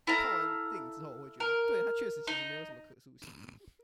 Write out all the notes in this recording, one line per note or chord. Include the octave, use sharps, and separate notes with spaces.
E4 A4 F5 A#5
A#4
D#4